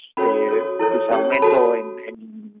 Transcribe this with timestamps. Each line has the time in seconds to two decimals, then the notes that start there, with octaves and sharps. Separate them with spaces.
0.17 C#4 F#4 A4 C#5 B5
0.49 F#4 A4 C#5
0.79 E4 A4 C#5
1.10 C#4 G4 C#5
1.32 B5
1.42 F#4 A4 C#5 A5